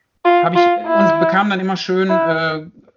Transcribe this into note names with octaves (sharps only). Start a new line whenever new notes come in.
F4
F4
E4
E4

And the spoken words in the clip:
habe ich und bekam dann immer schön äh,